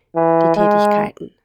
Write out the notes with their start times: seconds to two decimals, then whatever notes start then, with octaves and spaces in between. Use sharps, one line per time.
0.16 E3
0.56 G#3